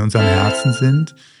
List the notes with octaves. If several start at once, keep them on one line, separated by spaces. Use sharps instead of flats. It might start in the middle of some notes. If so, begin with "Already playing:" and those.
C4 E4 A4 F6